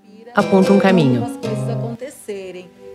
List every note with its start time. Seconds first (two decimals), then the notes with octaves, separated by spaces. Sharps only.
0.39 E3 F#3 G#3 G5
0.62 E2 D#3 F3 C5 F#5 G5
0.88 A#3 A#4
1.00 C#4
1.43 C3 G#3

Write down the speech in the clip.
aponta um caminho. Acontecerem.